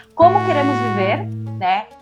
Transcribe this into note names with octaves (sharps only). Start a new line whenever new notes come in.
A2 F#4